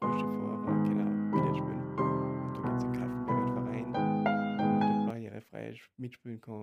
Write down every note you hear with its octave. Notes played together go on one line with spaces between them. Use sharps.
G#2 D#3 G#3 B3 C6
G#2 D#3 G#3 B3
F2 C3 D#3 G3 B5
F2 C3 D#3 G3 C6
C2 B2 B3
C2 B2 B3 B5
G#2 D#3 G#3 B3 G5
F5
G#2 D#3 G#3 B3 G5
G#5